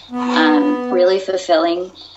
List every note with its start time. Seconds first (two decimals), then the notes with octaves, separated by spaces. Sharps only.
0.11 B3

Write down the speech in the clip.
um, really fulfilling.